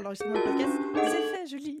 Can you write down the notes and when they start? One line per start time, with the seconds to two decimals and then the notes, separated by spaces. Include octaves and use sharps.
0.20 G#4
0.35 F4 F#4 A#4 A5
0.46 C#4
0.62 D4 G4
0.94 D4 D#4 G#4 A4 D#5 F#5
1.06 A4 G#6 F#7